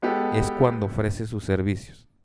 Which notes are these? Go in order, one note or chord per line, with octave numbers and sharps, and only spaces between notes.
G#3 B3 G4 A4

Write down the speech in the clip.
es cuando ofrece sus servicios.